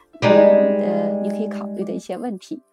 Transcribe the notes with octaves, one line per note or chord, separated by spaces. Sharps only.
G3 G#3 D#4